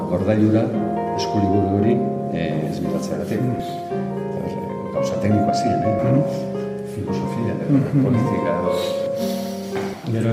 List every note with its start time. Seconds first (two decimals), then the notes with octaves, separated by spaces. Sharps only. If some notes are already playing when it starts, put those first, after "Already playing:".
Already playing: G#2 G3 C4 A#4
0.20 G#4
0.73 E2 E3 G#3 C4 F4
0.96 A#4
1.07 G#4
1.16 G4
1.26 F4
1.53 G4
1.79 F2 C#3 F3 G#3
2.84 G2 G3 C4 C5
3.37 F4
3.90 E2 C#3 G3 G4
4.10 A#4
4.17 G#4
4.43 A#4
4.69 C5
4.85 C5
4.95 C3 G3 C4 C#5
5.13 E5
5.31 F5
5.48 F5
5.66 E5
5.84 C#5
6.01 E2 C3 G3 C4
6.54 G#4
7.07 C#3 G3 C#4 A#4
7.25 C5
8.12 G#2 F3 A#3 C5
8.25 A#4
8.38 C5
8.65 C#5
9.18 G2 G3 A#3
9.72 G4